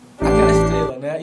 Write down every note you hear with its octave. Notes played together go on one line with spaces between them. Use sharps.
A1 D4 G4 C7